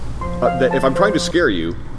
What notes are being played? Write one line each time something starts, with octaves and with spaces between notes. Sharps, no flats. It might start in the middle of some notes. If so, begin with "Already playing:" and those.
F3 C6
F5
A5
F3 C5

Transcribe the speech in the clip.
uh, that if i'm trying to scare you